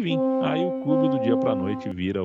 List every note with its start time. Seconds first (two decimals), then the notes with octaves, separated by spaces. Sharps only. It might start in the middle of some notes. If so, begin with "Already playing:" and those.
0.10 C4
0.89 C4
1.28 C4